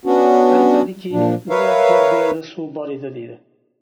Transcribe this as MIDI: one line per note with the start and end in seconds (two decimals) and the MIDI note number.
0.06 0.82 59
0.06 0.82 61
0.06 0.82 62
0.06 0.82 66
1.12 1.35 46
1.12 1.35 53
1.12 1.35 62
1.50 2.31 70
1.50 2.31 71
1.50 2.31 73
1.50 2.31 76
1.50 2.31 77